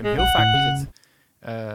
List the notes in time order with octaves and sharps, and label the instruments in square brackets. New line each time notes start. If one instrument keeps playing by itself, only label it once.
[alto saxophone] G#3
[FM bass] A#1 [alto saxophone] F#5
[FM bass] A2
C#3